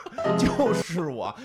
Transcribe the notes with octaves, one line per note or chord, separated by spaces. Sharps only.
E5
C3 F3 G#3 D#5
C3 F3 G#3 B4